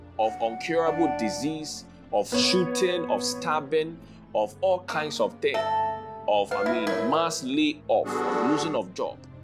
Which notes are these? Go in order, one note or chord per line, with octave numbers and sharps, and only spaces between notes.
F#5
D4
B3 C#5
A#3
A4 E5
B4 D#5 F5 F#5
E4 E5
E4 A#4 C#5
G3 B3 D4 F#4 G#4 A4